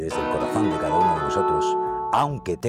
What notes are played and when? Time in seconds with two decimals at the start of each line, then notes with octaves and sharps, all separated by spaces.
0.10 D#3 F#3 A3 B3 D#4
0.40 D#4 F#4
0.64 B4
0.71 F#4 A4
0.86 G#4 B4
1.00 G#4 B4
1.16 F#4 A4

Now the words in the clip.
desde el corazón de cada uno de nosotros, aunque te